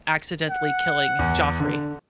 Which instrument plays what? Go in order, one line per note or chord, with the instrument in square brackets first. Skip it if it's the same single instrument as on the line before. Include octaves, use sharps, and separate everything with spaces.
[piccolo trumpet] F#5
[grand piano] E2
D3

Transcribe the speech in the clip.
accidentally killing Joffrey.